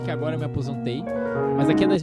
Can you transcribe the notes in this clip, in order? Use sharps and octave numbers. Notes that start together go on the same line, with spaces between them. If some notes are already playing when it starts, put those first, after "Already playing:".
Already playing: B2 A#4
B2
A#3
A#3
C#5
B4
A#4
C#3 G#4
D#4
G#3 F#4